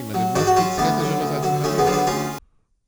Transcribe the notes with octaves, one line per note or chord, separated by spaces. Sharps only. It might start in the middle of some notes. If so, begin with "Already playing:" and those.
Already playing: C#4
F#3
G#2 D4 F#4
F#4
F#3 C#4 F4
D2 B3 D4
D3 F#3
D2
D3 F#3
D2 A3 C#4
G#3 B3
D3 F#3 F4
B3 D4
D2 C#4 F4